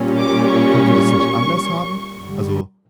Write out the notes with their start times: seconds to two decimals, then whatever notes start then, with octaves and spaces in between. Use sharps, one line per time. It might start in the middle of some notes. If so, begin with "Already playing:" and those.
Already playing: A#2 G3 C#4
0.19 D6
0.52 C#6
2.23 G2 D3 G3